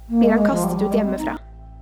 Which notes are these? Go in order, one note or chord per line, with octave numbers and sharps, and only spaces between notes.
A#3
G#3
A#3
G#3
F3
G3
F3
G3
G#3
C4
D#4